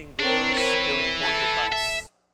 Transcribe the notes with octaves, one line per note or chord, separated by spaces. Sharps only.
C4 D4 A#4 C#5
E4 B4
A4
E5